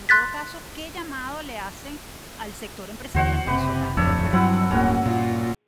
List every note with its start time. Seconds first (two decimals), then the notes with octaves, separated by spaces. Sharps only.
0.09 C6 F#6 A6 B6
3.14 D#2 D3 E3 F#4 C5 F#5
3.47 F#1 C3 G4 B4
3.97 D1 F2 F3 D4 C#5 E5
4.33 G2 F#3 C4 E4 F#5
4.71 D1 A#3 C#4 F#4
5.06 A#2 F4